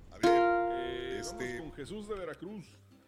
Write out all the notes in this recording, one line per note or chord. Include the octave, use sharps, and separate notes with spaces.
F4 A#4